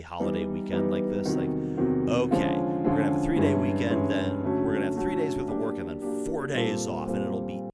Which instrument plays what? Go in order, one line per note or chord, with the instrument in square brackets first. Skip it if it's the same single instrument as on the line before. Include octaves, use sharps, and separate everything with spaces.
[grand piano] E3 G3 B3 D#4
E3 G3 B3 D#4
E2 C3 D#3 F#3
E2 C3 D#3 F#3
D3 F3 G#3 C#4 F4
D3 F3 G#3 C#4 F4
G2 E3 G#3 C#4 E4
G2 E3 G#3 C#4 E4
D3 F#3 A3 C#4 F#4
D3 F#3 A3 C#4 F#4
F#3 A#3 D4 G4
F#3 A#3 D4 G4
A#2 G3 C4 F4 A4
A#2 G3 C4 F4 A4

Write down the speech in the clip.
holiday weekend like this. Like, okay, we're going to have a three day weekend, then we're going to have three days worth of work and then four days off, and it'll be